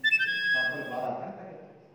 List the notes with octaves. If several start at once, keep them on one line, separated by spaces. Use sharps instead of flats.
A6
E7
G6
G#6